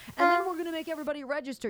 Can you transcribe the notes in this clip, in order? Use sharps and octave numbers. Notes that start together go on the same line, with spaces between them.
F4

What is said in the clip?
And then we're going to make everybody register.